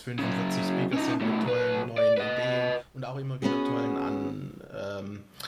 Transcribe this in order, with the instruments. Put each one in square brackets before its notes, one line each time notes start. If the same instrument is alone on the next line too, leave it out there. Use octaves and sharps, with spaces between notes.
[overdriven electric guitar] C#3 F#3
C#4 D#4
B2 A3
B1 B4
D5
B4 D#5
[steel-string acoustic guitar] B3 C#4 F#4 G#4